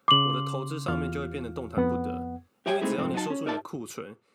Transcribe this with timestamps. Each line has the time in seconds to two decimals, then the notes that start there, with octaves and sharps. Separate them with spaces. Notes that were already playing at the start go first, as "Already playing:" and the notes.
0.08 C#3 C6 D6 F#7
0.88 E2 F4 F6
1.77 F2 B3 F#5
2.66 G4 C#5 E5 G5 G#5
2.81 G#3 A3 C4 D#4 E4 G#4
2.98 F2 G#2 C3 F3 A3 C4
3.14 F#3 D#4 A4 A5
3.30 C#4
3.46 D#4 A#4 D5 E5 A5